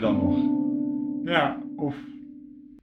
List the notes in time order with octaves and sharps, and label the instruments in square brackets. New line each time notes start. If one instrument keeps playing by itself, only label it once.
[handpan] A3 B3 C4 D4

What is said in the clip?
dan nog? Ja, of